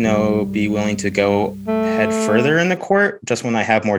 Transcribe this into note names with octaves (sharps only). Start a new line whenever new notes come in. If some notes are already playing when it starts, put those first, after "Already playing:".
C2 G2 G3
A3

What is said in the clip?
know, be willing to go head further in the court just when I have more